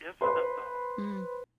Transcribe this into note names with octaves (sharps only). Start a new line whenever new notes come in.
B4 C5 C6